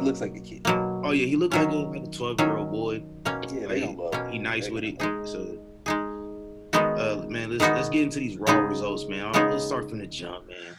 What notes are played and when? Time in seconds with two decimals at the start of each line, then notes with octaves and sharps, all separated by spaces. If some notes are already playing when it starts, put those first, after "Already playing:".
Already playing: B2 F#3 A#3
0.65 B2 F#3 A#3
1.51 D#3 F#3 C#4
2.38 D#3 F#3 C#4
3.25 B2 A#3 C#4
4.12 B2 A#3 C#4
5.00 G#3 D#4 G#4
5.86 G#3 D#4 G#4
6.73 D#3 G#3 B3 D#4 F#4
7.60 D#3 G#3 B3 D#4 F#4
8.47 C#3 G#3 B3 D#4 G#4
9.33 C#3 G#3 B3 D#4 G#4